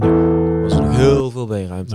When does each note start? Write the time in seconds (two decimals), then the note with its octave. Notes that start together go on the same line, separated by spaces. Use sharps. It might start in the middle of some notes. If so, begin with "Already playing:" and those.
0.01 E2 E3 A4
0.72 D2 D3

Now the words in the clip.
Nee, Toen was er nog heel veel beenruimte.